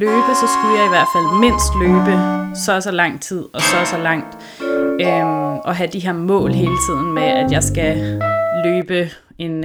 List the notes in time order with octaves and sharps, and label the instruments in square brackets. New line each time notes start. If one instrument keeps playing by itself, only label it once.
[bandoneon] C#4 F#4 C#5 [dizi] C6
[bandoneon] G#3
[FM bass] C#2
[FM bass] F#3 [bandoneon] D4 F#5
[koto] E3 A3 A#3 D#4 C5 C#5
[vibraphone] C#4 F4 A4 C#5 D5
C#5 D#5 E5 F#5 G#5 C#6
[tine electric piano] C2
C#6
C4
G1
G#2
E5